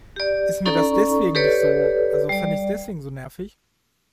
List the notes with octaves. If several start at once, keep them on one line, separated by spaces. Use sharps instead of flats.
G4 D5
C#4 D#4 A4 D5 A#5 C#6
G4 A4 B4 C#5 D5
G3 D5